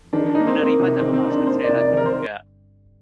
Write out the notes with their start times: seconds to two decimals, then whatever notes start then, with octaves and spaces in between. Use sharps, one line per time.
0.13 D#3 D4
0.29 D4
0.35 D#4
0.40 A#3
0.47 C4
0.57 A#3
0.63 C4
0.80 C3
0.97 D#3 C4
1.13 C4
1.25 D#4
1.30 D4
1.47 A#3 C5
1.64 D5
1.69 C3
1.81 D5
1.92 D#3 A#4
2.06 C5